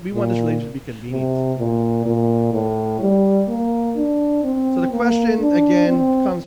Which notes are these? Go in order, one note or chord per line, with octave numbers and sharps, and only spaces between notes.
A#2
C3
A#2
A#2
A2
G3
A#3
D4
C4
A#3
D4
C4